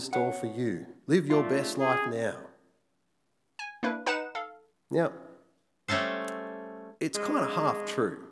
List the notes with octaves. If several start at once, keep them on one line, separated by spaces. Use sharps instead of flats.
C#5 F#5
A3 F4 D5
G#4
G#5
A#3 D4 E4 B4
D#4 B4 F#5 F#6 E7
A4 F5
G3 A3 C#4 A4 C5
G#3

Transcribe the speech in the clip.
store for you. Live your best life now. Now, it's kind of half true,